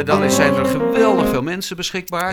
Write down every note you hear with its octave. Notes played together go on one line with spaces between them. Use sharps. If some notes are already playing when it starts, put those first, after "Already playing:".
G3
C4
C#4
C4
A#3
C4
A#3
G#3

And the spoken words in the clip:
Op dan is- zijn er geweldig veel mensen beschikbaar.